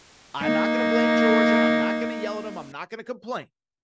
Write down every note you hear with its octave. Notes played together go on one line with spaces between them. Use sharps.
A#3 D#4